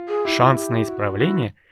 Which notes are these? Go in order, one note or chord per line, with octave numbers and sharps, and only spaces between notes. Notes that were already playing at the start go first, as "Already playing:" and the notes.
Already playing: F4
G#4
E4 G4
F4
G4
F#4
E4 F#4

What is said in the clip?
Шанс на исправление